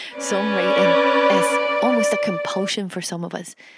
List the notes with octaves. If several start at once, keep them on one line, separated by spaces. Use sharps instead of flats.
C#4 B4 D5